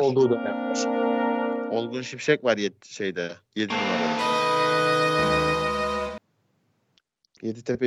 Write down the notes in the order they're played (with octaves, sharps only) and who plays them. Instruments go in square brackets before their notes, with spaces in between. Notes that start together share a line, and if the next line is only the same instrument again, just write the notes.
[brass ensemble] A#3 C4 D4 A#4
[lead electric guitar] D#3 A4 [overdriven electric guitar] A#3 C4
[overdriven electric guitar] B4 [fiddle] D#5
[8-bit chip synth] D2 G#3